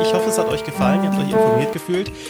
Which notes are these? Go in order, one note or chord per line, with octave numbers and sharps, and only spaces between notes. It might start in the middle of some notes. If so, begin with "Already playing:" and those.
Already playing: A3
G3
A3